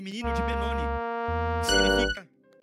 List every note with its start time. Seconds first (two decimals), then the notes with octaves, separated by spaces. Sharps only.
0.24 C#2 A#3
1.28 E2
1.69 G#1 G2 F#6